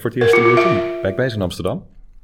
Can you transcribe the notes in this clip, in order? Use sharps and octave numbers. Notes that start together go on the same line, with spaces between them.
A#4
F4
F4
E5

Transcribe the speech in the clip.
voor het eerst ontmoette, bij Backbase in Amsterdam.